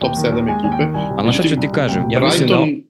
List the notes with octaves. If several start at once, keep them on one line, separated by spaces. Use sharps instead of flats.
D#2 G5
D#3
D#2
G#3 G#5
D#2 G#5
G5
D#3
C2 G#5
C3
C2
G3
C2
C3
D2 G5
C3
G3
D#3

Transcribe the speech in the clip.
top 7 ekipe. Ali na šta ću ti kažem? Ja Brighton, mislim da...